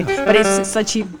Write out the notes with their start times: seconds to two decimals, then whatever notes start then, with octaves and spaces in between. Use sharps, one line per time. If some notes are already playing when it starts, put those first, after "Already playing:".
0.08 G4
0.17 C#4
0.26 G3
0.35 A3
0.44 G3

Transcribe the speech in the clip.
Yeah. But it's such a